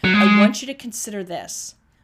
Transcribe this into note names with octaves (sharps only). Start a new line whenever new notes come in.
F#3
G#3